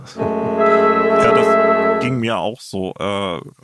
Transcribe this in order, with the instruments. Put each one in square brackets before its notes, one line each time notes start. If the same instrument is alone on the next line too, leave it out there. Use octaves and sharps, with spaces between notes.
[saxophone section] F#2 G#3 A3
[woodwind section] G#4 E5